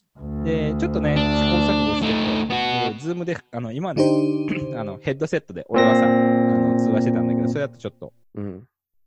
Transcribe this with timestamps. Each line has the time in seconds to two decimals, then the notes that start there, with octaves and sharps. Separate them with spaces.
0.19 D2
1.16 D4
2.03 A3 D#4
2.50 B3 F#4
3.96 D3 D4 D#4 G4 C5
5.74 A#2 C4 A#6